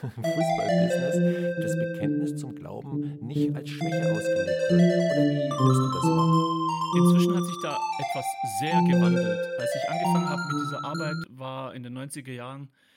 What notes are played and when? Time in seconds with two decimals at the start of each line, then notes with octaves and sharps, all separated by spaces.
0.23 E3 E5
0.41 G5
0.50 F5
0.60 E5
0.68 F3 D5
0.90 C5
1.13 F3
1.58 E3
2.02 D3
2.91 D3
3.35 D3
3.81 E3 F5
3.92 C5
4.02 C5
4.14 C5
4.25 C5
4.36 C5
4.47 D5
4.59 C5
4.69 F3 D5
4.79 E5
4.90 D5
5.00 E5
5.09 D3 D5
5.51 D6
5.58 C3 C6
5.66 D6
5.70 E6
5.81 E6
5.92 C6
6.03 E3 A5
6.18 C6
6.33 C6
6.69 A#5
6.81 C6
6.93 F3 D6
7.37 D6
7.48 D6
7.59 D6
7.70 A5
7.81 A5
7.92 G5
8.02 F5
8.12 G5
8.67 G5
8.71 F3 A5
8.93 C5
9.04 A#4
9.16 C5
9.59 D5
9.72 E5
9.82 F5
9.93 G5
10.04 F3 A#5
10.15 E6
10.27 F6
10.38 F6
10.49 D3 E6
10.94 E3 F6